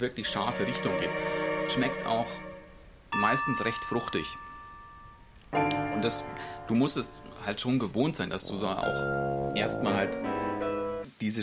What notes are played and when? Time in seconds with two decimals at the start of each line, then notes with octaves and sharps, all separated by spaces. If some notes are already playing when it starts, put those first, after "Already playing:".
0.22 D#3 F#3 D#4 A#4 C#5 D5
3.12 A#5 D6 A6 E7
5.53 G#1 D3 F5 A5 D7
8.42 F1
8.83 C#2 F5
9.53 A1
9.88 A#3 C#4 A#4
10.24 G#2 G3 B3 E4
10.61 B4 E5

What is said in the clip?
wirklich scharfe Richtung geht, schmeckt auch meistens recht fruchtig. Und das, du musst es halt schon gewohnt sein, dass du so auch erstmal halt diese